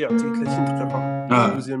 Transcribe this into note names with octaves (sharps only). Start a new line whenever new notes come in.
A#3
C#3
C#3
G3